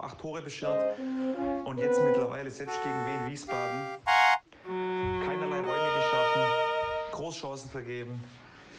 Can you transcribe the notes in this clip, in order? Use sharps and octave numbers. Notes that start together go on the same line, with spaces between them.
G#2 C#4 C5 D#5
C4
C#4 F4
B3 C4 B4
F#4 A4
G4 F5
F5 F#5 G#5 A#5 C6 C#6
F#3
A#4 D#5